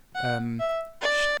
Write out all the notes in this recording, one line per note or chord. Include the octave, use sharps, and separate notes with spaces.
F#5
E5
D5